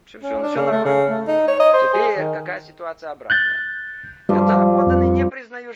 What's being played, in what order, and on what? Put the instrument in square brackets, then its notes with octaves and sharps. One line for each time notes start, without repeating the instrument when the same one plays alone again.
[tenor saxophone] C#4
D4
C#3
A3
C#3
A3
D#4
C#5
D#5
C5
G#4
D#3
[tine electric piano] F#6 G6 A6
[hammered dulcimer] G2 F3 [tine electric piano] G3
[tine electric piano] F2